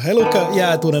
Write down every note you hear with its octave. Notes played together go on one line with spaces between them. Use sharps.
D#3 B3 D4